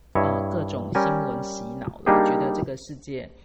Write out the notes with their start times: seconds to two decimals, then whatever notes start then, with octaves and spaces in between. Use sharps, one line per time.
0.15 G2 E4 C#5 D#5
0.95 G3 C#4 A#4 G#5
2.06 G3 A#3 D4 D#4 G4 G#4